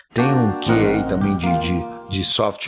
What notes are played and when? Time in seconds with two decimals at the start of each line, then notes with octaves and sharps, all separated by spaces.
0.18 A#3 D4 F#4 D5 G5
0.67 A1 C4 D#4 A#4 F#5
1.21 G4 G5
1.44 A#3 F4